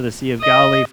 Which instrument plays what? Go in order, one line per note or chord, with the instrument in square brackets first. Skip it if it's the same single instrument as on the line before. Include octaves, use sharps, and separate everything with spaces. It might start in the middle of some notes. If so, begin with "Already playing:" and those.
[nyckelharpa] D#5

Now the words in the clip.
the Sea of Galilee. If